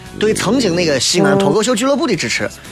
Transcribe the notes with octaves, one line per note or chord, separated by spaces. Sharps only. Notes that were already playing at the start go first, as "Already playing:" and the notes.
G1
G3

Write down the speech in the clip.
对曾经那个西安脱口秀俱乐部的支持，